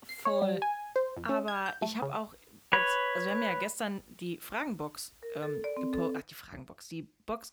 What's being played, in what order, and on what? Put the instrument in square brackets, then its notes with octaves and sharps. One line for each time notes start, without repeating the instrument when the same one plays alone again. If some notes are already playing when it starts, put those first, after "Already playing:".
[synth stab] C7
C#5
G3
G#5
C5
F2
C#4
G#6
G6
A3
C#3
[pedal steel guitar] B4 C#5
[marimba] A#4
A4
D5
C4
A4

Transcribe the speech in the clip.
Voll. Aber ich habe auch als, also wir haben ja gestern die Fragenbox ähm, gepostet, ach die Fragenbox, die Box